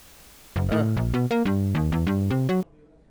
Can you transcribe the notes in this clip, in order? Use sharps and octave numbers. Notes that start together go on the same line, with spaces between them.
F#1
A2
A#1
B2
A#3
G2
D#2
E2
G2
C3
F#3